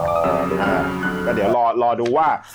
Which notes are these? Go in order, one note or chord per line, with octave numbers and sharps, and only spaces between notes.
D6
D#6
F2 C#3 F#3 E6
F2 C#3 F#3 F6
F2 D3 F#3 F#6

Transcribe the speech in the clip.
ดีอ่าก็เดี๋ยวรอรอดูว่า